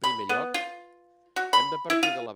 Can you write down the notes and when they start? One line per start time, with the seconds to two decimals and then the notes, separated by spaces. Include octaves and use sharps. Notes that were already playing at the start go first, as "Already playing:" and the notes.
0.04 B5
0.29 B3
0.54 F4
1.36 F#4
1.53 B5
1.90 E4
2.03 F4